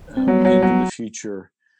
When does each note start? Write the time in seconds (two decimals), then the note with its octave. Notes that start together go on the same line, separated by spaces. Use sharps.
0.17 C4
0.27 F#3 G3 B3
0.45 F#3
0.62 F#3
0.70 B3